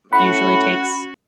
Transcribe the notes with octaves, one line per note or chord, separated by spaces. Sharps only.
A2 C#4 F#4 F#5 B5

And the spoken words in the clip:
usually takes